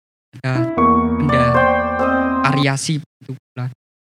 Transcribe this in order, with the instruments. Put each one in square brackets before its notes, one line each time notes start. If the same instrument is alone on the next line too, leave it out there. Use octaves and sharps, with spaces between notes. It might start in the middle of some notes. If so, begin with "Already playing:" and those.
[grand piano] E4
E2 A#3 C#6
[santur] D5
C5 G5
C4 C5 D#5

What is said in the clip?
ada rendah variasi itu pula.